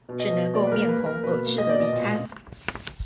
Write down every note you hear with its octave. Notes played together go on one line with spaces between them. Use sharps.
B2
D#5
B2
A#3 D5
B4
A#4
A#3
B4
A#3
A#4
B2 B4
A#3
D#5
B2 D5
D#5
A#2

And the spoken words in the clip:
只能够面红耳赤的离开。